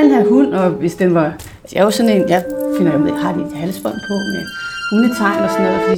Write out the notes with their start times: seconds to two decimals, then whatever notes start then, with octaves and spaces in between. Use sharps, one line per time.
0.03 G#4
1.86 C5
2.46 D4
3.86 G6
4.42 F6
5.02 E4
5.37 A4